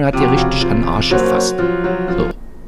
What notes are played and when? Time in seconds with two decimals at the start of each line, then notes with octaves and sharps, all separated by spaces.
0.13 C3 F3 C4 F#4
0.36 C#3
0.61 F3
1.11 F#3 A#3 C#4 F#4 C5
1.59 F3
1.84 F#3
2.08 F3